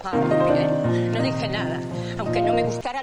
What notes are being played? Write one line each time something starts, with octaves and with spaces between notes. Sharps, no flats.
C3 D#3 A#3 A#4
F4 F5
D#4 D#5
C4 C5
C3 D#3 D4 D5
A#2 F3
C3 D#3 D#4 D#5
C3 F3
A#2 F3
A#2 F3 D#4 D#5
F4 F5
D#4 D#5
A#3 A#4
A#2